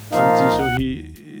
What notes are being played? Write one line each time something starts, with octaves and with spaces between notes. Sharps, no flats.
A#2 F3 A#3 D#4 F5
F#5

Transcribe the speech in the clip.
アンチ消費